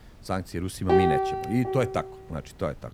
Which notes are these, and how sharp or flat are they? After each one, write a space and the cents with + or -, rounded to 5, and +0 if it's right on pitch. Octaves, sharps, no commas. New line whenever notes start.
G4 -35
G4 -45